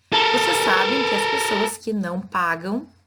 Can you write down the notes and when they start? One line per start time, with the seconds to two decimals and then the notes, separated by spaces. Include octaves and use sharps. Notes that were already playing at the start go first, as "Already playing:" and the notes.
0.13 A4 A#4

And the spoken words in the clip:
Vocês sabem que as pessoas que não pagam